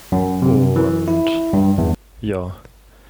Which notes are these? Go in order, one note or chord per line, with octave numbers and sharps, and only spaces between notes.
F#2
C3
E3
E4
G2
E2